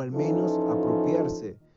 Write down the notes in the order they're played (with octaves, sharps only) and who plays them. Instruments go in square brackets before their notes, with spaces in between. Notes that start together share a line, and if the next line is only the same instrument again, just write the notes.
[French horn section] E3 F3 C#4 D#4 F4 A4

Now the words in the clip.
al menos apropiarse